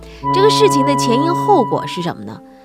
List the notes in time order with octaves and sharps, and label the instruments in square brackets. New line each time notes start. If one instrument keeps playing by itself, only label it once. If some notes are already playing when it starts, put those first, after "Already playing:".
[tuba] C#3 [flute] B5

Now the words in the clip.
这个事情的前因后果是什么呢？